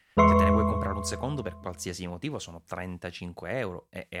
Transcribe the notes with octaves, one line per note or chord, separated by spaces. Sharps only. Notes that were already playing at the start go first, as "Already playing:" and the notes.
E2 G#3 B4 E5 C6 C#6